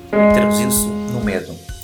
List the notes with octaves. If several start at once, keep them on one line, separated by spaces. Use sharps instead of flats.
G#3